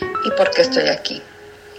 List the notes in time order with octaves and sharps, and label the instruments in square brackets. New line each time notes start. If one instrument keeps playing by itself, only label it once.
[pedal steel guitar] F#4
E6
C#5
B4
C4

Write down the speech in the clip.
y por qué estoy aquí.